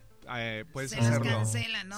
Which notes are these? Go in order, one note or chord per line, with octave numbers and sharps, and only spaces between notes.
A#2
A2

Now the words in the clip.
eh, puedes Se las hacerlo. cancela, ¿no?